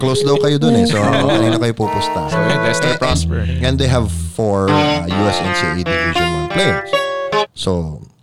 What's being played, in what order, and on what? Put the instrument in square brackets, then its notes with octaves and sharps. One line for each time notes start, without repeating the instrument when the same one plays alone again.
[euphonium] G#4
A#3
C#3
E4
[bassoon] D#3 [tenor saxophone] A3 [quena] A#5
[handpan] E3 [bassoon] A3 [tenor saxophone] B4 [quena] C#5
[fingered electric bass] E2
[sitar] D3
F2
F3
E3
F4
G3
C#5
G#3